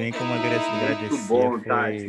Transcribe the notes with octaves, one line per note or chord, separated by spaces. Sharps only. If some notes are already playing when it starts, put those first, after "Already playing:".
D#4 E4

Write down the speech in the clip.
nem como coisa. agradecer. Muito bom, Tati.